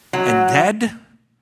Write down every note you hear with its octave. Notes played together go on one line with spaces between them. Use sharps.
F#3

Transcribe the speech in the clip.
and dead.